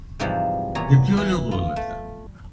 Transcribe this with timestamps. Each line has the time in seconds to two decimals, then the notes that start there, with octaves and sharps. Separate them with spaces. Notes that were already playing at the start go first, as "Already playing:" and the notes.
0.19 G#2 C3 E3 F3 G3 G#3
0.75 E2 A#2 B3 C#5 A#5
1.17 E3
1.51 F4
1.76 A3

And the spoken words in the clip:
Για ποιο λόγο όλα αυτά;